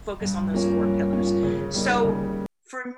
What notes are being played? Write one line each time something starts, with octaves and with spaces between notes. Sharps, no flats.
G2
F3 A#3 C#4
G2
F3 A#3 C#4
C#3
G3 A#3 D#4
C#3